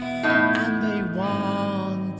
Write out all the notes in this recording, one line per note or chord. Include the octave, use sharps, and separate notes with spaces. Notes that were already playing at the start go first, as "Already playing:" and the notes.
A2 D#4 E4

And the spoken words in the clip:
and they want